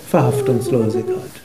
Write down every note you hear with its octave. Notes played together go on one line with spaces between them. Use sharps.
A4
G#4
G4
F#4
F4
A4
F#4
F#4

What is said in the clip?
Verhaftungslosigkeit.